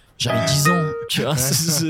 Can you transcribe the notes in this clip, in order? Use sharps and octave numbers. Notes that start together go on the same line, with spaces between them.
F#2 D#5 E5 G#5
A#4 D#6 A#6 D#7